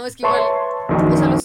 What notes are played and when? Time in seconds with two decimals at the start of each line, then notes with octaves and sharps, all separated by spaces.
0.23 B4 C#5 E5 A5 C6 C#6
0.89 A#1 F#2 D#3 F#4